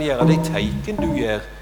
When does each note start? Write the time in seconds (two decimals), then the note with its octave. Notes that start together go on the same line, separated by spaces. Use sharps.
0.21 E3 D#4
0.61 C#2
0.98 C#2 D4